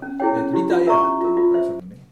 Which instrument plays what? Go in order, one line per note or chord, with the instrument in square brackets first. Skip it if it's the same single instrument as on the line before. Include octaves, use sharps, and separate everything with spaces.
[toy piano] C#4
E4 G#4 C#5 G5
C#4
E4 G4
F4
A#4 E5 A#5 C#6
C#4
F4 A#4
F4
C5 E5